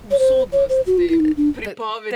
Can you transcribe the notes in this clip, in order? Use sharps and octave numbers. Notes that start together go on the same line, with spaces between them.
C#5
C5
C#5
C5
F#4
F4
E4
D#4
D4